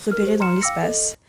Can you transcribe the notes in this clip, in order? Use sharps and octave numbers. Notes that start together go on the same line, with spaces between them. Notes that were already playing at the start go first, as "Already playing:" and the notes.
A#4 F6
G4 C5
A#5 C6 F6 C#7 E7
F5 G5 D6 E6 A#6 C#7
A4 D#5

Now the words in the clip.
repérer dans l'espace